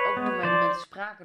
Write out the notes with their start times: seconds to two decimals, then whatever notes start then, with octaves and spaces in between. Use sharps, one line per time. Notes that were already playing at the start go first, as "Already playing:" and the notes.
Already playing: B4 C#5
0.17 G#3 B3
0.43 F3 C5 D5